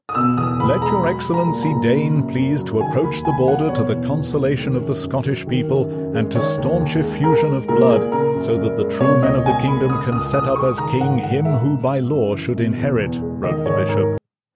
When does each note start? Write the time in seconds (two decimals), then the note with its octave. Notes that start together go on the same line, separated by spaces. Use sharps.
0.09 D#6
0.15 B2 E6
0.37 E2 D#6
0.59 E2 B5
0.81 G#3 A#5
1.03 F#3 B5
1.26 F#3
1.34 A#5
1.48 A#2
1.63 A#5
1.71 A#2
1.92 C#3
2.14 F#2
2.37 F#2
2.59 F#3
2.81 D#3 G#5
3.03 D#2 B5
3.25 D#2 G#5
3.48 F#3 F#5
3.69 B2 C#5
3.91 E2
4.14 E2
4.37 G#3
4.58 D#3
4.80 F#2
5.03 F#2
5.25 F#3
5.47 D#3
5.68 F#2
5.91 F#2
6.13 G#3
6.35 D#3 C#5
6.58 D#2
6.80 D#2
7.02 G#3
7.24 G#3 A#4
7.46 G#3
7.68 A#2 A#4
7.90 A#2 G#4
8.12 C#3 A#4
8.35 F#2
8.56 F#2
8.80 G#3
9.01 B2 C#5
9.23 C#2 D#5
9.46 C#2 G#5
9.67 G#3 B5
9.90 C#3 D#6
10.11 C#2 D#6
10.34 C#2 D#6
10.56 G#3 C#6
10.78 D#3 A#5
11.00 G#2 F#5
11.23 G#2 F#5
11.45 G#3 E5
11.66 C#3
11.89 G#3
12.12 F#2
12.33 E3
12.56 B2
12.77 E2
13.00 E2
13.21 G#3
13.44 D#3 D#5
13.66 G#2 C#5
13.89 G#2 A#4